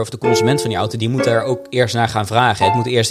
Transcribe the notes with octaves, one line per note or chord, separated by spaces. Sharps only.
F4 A4
C#4 C#5
F5 A5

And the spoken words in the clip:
of de consument van die auto, die moet daar ook eerst naar gaan vragen. Het moet eerst